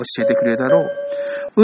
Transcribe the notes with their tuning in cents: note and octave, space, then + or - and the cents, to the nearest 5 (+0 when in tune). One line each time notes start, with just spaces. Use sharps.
C#5 +5
C#5 +45